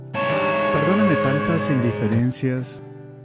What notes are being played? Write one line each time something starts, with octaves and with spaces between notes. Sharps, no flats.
G#2 C#5 A5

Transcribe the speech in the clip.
Perdóname tantas indiferencias